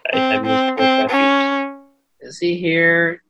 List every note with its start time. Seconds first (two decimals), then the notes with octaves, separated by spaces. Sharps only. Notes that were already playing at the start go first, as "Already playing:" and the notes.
0.14 C4
0.46 C4
0.79 C4
1.10 C#4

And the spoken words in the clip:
I have used both my feet. Is he here?